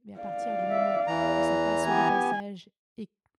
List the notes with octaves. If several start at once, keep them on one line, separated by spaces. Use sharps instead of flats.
D5 F5
E5
E2 E3 A#5
B3 G4 G#5